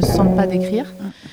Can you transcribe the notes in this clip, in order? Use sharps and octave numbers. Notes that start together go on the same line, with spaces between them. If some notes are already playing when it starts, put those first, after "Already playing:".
C3
A#2
E3
F#3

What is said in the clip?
se sentent pas d'écrire, Mm.